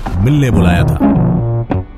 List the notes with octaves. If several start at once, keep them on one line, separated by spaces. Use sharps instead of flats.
D#2 F3
A1 E2 B2 D#3
E2 G#3 C#4 D4
A#1 B2 D3 F3
A#2
A1 F#2